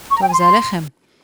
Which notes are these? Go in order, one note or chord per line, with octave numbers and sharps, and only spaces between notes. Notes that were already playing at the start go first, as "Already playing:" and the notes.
C#6
A#5
G5
G#5
C6